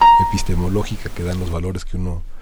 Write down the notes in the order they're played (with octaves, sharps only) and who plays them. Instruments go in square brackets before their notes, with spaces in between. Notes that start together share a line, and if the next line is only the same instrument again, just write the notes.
[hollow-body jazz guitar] A#5